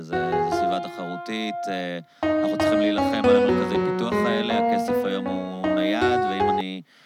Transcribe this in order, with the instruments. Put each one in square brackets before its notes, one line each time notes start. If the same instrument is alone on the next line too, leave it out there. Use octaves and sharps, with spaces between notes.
[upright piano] F#4
G#4
F4
D#4
D#4
C#4
B3
F#3
F#3
G#3
A#3
B3
C#4
D#4
F#4
G#4